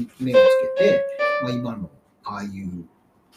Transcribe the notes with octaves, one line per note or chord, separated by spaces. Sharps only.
C5
C#5
D5